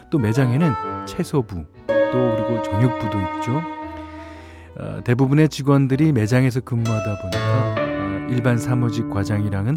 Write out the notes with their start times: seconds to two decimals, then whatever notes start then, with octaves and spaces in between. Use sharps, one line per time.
0.18 A#4
0.35 D3
0.61 A4
0.83 G2
1.89 D#4 C#5
6.85 E5
7.32 A2
7.77 D3 D4 F#4 D5